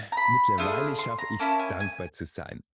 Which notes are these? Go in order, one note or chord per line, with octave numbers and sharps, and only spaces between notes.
A#5
B5
A3 D4 F4 G#4
C6
A#5
A#3 C#4 E4 A5
G#5
G#5